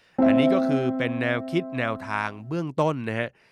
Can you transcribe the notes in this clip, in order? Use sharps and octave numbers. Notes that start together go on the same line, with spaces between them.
C4 E5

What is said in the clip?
อันนี้ก็คือเป็นแนวคิดแนวทางเบื้องต้นนะฮะ